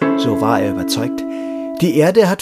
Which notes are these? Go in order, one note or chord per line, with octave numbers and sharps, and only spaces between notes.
C#4 E4 A4 C5 C#5